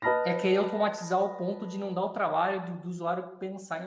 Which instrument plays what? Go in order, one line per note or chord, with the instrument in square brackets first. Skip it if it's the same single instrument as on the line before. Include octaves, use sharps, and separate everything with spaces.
[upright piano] B4 D#5 A5 B5 F6 A#6